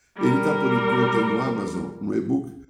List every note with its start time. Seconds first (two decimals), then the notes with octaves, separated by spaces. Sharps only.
0.17 G3 A#4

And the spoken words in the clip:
Ele está por enquanto aí no Amazon, no e-book.